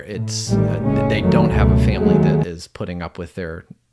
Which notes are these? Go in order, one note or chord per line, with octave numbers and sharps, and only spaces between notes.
A2
A1 A2 D#3 G3
F#1 C#2 A2 G#3 C#4
F2 D#3 F#3 A3
C#2 F#2 B2 A3
D#2 F#3 G#3 A3